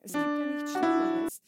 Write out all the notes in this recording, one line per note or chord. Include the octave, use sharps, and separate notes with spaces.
D4
F#4
E4